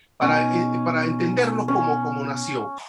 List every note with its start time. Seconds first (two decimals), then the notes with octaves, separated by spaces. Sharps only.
0.22 B2 C#4 D#4
1.68 C#4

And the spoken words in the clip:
para, eh, para entendernos como, como nación.